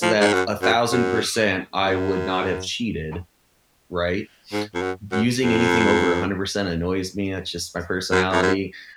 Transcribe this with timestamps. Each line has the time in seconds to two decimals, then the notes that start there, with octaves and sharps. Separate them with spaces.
0.02 F3
0.21 G#2
0.33 F#2
0.62 F#2
0.92 F#2
1.82 F#2
4.53 G#2
4.74 F2
4.82 F#2
5.12 F#2
5.43 F2
8.12 F#2
8.32 F2
8.42 F#2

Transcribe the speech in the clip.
that a thousand percent I would not have cheated. Right? Using anything over a hundred percent annoys me. That's just my personality.